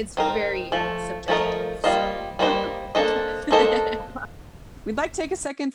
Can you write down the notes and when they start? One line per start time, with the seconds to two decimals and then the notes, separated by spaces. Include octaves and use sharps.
0.17 C4 D#4 A#4
0.72 F3 A3
1.28 F3 A3 D#4 A#4 D#5
1.84 G3 A#3 F4 C5 D#5
2.39 G3 A#3 F4 C5 D#5
2.95 A#3 D4 A4 C5 D#5
3.51 A#3 D4 A4 C5 D#5